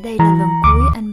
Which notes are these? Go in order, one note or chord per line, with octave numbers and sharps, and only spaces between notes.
E3 A#5
D2 D6